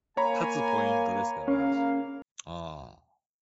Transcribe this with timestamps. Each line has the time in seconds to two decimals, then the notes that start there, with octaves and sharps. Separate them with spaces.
0.17 A#3 C#5 G#5 A#5 B5
1.48 C#3 A#3 C#4 F5